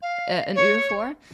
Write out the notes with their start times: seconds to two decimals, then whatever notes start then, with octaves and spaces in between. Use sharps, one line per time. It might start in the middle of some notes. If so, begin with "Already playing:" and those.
0.02 F5
0.55 C#5